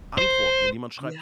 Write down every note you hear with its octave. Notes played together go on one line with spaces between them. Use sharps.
C5